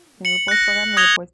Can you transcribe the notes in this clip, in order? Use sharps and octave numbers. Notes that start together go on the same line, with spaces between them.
C#7 F#7
F#6 A#6
D#6 F#6 G#6 A#6 F7 G7